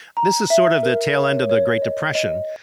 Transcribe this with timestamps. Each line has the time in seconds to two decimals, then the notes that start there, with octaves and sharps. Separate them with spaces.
0.17 A#5
0.50 E5
0.83 A#4
1.16 C#5
1.50 C#5
1.82 D#5
2.15 D#5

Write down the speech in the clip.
This is sort of the tail end of the Great Depression